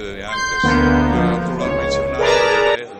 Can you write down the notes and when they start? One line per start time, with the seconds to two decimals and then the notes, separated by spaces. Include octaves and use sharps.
0.28 C6 G6
0.63 D2 D3 A#3 B3
1.14 F3
1.60 C#2 C#5
2.19 G#4 A#4 B4 D5 A5 A#5